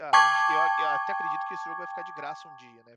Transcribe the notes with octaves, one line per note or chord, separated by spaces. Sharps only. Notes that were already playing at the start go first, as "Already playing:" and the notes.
G5 A5 C#6 D6 G#6